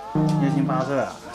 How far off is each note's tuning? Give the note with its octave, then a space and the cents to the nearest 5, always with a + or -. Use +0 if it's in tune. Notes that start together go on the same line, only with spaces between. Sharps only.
D#3 -5 F#3 -30 D#4 -35